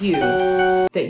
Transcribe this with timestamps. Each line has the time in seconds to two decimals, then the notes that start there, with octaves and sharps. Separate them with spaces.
0.13 G5
0.21 F#3 F#5
0.39 G5
0.59 F#5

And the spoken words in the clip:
you that